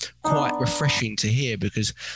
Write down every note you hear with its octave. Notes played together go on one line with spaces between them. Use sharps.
D#4
D4
B3